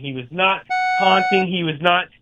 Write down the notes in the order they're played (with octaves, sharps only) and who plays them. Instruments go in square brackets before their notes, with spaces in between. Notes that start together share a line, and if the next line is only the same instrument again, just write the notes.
[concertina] F#5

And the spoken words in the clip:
He was not taunting. He was not